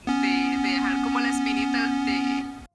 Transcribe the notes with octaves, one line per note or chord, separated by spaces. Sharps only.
B3 C#4